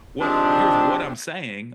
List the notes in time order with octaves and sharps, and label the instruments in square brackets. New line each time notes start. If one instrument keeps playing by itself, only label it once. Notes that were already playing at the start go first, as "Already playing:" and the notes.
[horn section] D#3 F3 G#3 [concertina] C4 G4 [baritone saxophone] D4